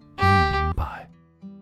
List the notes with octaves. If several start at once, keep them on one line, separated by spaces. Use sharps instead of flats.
G4